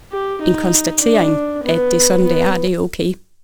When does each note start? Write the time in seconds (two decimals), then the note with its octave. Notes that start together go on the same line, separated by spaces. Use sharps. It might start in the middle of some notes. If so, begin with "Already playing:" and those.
0.12 G4
0.42 D#4
1.02 D4
1.63 B3
2.23 B3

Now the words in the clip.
en konstatering, at det er sådan, det er, og det er okay.